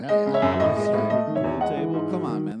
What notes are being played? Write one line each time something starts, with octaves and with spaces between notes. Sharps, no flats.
G#3 D#5
C#3
C#5 E5
F#2
A2 D#5
G#3
D#5
A2
A3 D#5
D#3
C#5 E5
E2
G#3 D#5 F#5
E3
G#2
F#3
D#3